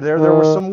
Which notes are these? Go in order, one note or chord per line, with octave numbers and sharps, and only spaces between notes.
D#3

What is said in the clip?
there, there were some